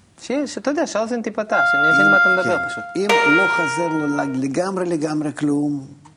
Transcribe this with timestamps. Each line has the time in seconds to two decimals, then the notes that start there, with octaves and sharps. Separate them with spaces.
1.51 F5
3.09 A#4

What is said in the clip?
שיש, אתה יודע, שהאוזן תיפתח, שאני אבין מה אתה מדבר כן. פשוט. אם לא חסר לו לגמרי לגמרי כלום,